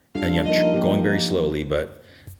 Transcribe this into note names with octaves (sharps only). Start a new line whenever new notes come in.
G3 D4 F4 A4 F5
F3 A#3 D#4 A#4 D#5
F3 A#3 D#4 G4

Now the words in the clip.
and yeah, I'm tr- going very slowly, but